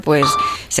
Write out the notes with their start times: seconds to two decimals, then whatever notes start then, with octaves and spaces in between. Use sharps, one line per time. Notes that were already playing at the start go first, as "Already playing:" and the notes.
0.22 D6